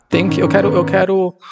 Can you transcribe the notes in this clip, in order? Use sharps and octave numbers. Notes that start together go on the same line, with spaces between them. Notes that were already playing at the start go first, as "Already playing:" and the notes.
G#2 C#4
D#3 C#4
D#3 C#4
D#3 B3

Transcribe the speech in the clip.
Tem que eu quero eu quero